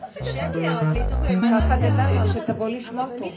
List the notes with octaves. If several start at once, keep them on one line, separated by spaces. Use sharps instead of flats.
C2
E2
E3
D#3
G1
B1
F#3
A#3
D2
G#2
F#2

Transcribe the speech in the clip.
זה שקר, אז להתעורר. מה ככה? גדלנו, שתבוא לשמוע פה.